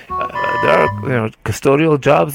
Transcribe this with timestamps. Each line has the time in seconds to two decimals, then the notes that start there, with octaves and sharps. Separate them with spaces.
0.10 E2 F#4
0.35 D5 B5 C6
0.87 G#2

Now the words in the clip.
uh, there are you know custodial jobs.